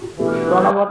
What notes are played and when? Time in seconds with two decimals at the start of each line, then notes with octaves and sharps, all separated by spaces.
0.19 B2 E3 A3 D4 G4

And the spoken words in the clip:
Krono Allah